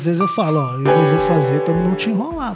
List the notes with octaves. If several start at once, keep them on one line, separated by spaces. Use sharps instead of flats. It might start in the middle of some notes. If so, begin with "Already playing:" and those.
D6
D3 G4 B4 C#5 G#5